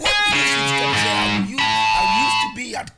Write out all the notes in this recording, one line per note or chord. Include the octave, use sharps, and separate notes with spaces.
G#4
C#3
G#2
A5 B5